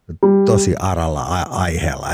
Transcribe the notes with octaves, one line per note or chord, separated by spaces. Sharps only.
G3